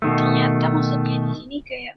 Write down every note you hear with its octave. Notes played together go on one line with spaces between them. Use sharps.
B2 D#3 A3